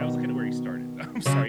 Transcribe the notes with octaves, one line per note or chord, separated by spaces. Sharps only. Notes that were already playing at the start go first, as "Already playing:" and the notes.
Already playing: B2 D#3
C#3 F#3